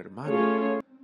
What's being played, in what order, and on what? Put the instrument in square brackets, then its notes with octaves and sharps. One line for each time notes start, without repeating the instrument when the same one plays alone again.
[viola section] A3 C#4 F4 G#4 C#5